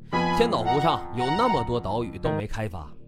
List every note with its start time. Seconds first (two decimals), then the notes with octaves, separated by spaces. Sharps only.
0.13 F2 F3 B3 F4 G#5 B5
0.65 F#5 A#5
1.18 F#5 A#5
2.25 D#3